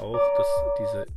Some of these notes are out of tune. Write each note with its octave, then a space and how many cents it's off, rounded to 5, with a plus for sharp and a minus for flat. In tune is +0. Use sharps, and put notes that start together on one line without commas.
C#5 +45 A#5 +0 D6 +0